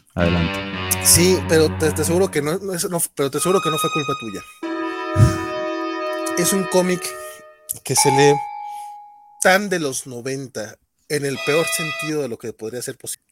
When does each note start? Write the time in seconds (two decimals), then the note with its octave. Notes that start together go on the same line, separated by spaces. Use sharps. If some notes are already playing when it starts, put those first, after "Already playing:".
0.20 G2
0.73 F#2
3.39 D#6
4.63 E4 F#4 A4 D#5
7.97 G#5 A5
11.35 E5 D#6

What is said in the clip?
adelante. Sí, pero te, aseguro que no, pero te aseguro que no fue culpa tuya. es un cómic que se lee tan de los 90 en el peor sentido de lo que podría ser posible.